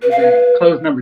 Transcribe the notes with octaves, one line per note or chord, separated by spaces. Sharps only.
B4
F5
B4